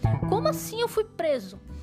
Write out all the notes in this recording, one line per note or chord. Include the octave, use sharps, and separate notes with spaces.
A2
C#3
E3